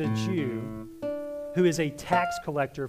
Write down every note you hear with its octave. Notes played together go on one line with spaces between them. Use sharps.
A2
A2
D4
F5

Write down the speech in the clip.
a Jew who is a tax collector